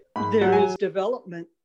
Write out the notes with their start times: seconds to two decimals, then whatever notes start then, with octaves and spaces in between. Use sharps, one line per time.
0.16 G#2 B5
0.41 F#3 F#5
0.52 G#5